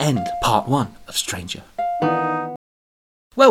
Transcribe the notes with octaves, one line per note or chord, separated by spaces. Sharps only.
F5
F5
D#3 E3 B3 D4 D#4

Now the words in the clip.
end part one of Stranger. Well,